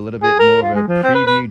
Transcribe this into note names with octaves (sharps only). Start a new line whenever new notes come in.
G#4
A#4
F4
G#3
F3
C4
B4
B4